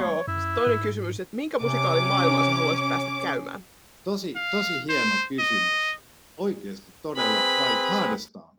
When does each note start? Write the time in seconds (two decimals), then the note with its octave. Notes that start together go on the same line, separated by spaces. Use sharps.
0.01 C#5
0.28 F#2 E4
0.67 G#2
1.62 C3 C#4 D6
4.36 F5
4.89 C5
5.39 D#5
7.17 C4 G#4 B4 B5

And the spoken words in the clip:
Joo. Sitten toinen kysymys, että minkä musikaalin maailmaan sä haluaisit päästä käymään? Tosi, tosi hieno kysymys. Oikeasti todella vai haadestaan.